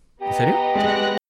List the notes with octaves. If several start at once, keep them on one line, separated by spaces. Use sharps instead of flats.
B3 G4 D#5 A#5
G#3 B3 F#6 A#6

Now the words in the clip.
¿En serio? Sí.